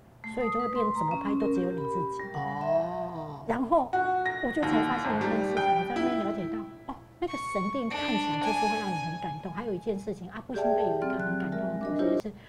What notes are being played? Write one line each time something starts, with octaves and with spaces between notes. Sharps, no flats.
A3
D#6
B4
C6
A#5
C#4
A#4
G4
B5
G3
F#5
E5
F#4
A#6
D#2
G#1
G3
G5
E4
C#6
D4
G#5
G4 G#4 D5 E5 G5 A5
F#3 C4 F6
F#6
G#3 A#4 E5
D4 A#4 D#5
E4 F4 G4 C5 C#5 D#5